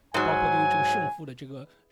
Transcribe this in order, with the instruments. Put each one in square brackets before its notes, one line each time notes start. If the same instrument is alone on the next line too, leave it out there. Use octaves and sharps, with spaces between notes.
[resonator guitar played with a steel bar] G#2 F#3 [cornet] G#5